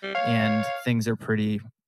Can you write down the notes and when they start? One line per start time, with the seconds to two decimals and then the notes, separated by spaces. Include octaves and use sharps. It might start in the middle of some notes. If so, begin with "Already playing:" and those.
0.03 G3
0.15 C#5 F5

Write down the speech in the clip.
And things are pretty